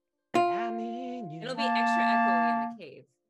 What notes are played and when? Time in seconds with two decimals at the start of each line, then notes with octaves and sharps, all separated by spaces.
0.35 F4
1.58 A#3 A5